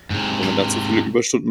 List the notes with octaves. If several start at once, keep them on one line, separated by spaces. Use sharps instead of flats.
G#2 C3